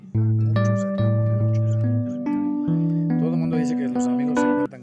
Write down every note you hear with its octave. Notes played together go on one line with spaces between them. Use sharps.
A2
G3 D5
A2 D5
A2
B3
D4
E3
B3
B3
B3
D4 B4